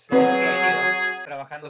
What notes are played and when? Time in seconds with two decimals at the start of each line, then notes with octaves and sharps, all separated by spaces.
0.12 F#3 C4 G#4 B4